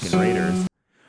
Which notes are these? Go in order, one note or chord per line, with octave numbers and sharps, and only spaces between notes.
F#3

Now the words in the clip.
Tusken Raiders.